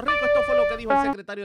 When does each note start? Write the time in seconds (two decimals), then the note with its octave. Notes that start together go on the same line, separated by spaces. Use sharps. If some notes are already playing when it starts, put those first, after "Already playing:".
0.08 D5
0.90 C#4